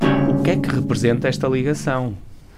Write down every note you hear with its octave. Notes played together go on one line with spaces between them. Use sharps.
D2 G2 C#3 G4 C#5